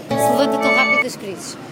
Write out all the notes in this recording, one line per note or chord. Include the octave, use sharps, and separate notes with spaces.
A3 C#4
D5 C#7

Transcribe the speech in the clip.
se levanta tão rápido das crises.